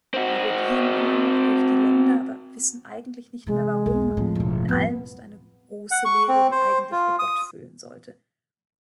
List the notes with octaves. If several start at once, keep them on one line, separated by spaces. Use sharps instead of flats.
C4 F#4
C3 E3 G#3
B1 E2
D2 A2 F3 C4
E1 C#3
F2 G3 B3
F#5
C#6
C4
C5
F4
D#6